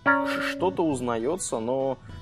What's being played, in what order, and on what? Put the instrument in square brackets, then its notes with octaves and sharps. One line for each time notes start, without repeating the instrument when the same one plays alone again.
[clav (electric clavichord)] C#4 D5 A#5